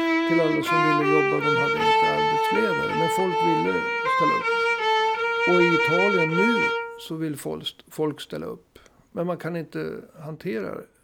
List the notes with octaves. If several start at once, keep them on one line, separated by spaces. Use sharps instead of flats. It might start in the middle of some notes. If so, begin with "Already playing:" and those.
Already playing: E4
F4
G4
A#4
A4
A4
A#4
A4
A4
A#4
C5
A#4
A4
A#4
A#4